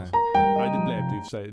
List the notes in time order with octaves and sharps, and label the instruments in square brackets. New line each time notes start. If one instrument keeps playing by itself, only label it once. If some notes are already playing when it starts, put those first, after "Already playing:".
[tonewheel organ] A#4 [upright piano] A#5
[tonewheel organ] G3 [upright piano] G5
[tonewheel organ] D#5
F3
C3